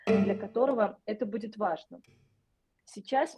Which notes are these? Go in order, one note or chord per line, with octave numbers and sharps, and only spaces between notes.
G2 A3